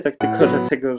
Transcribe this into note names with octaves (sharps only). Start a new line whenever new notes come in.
A2 F#5
F#3 B3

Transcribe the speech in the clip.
tak tylko dlatego,